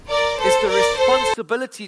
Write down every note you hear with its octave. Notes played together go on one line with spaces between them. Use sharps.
A#4 D5
A4 C5
A#4 D5
A4 C5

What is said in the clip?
is the responsibility